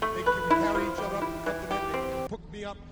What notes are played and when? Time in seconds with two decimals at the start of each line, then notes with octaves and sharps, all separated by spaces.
0.02 A3
0.26 B4
0.50 E4
0.75 F3
0.98 G4
1.22 E4
1.46 E3
1.71 G4
1.94 C4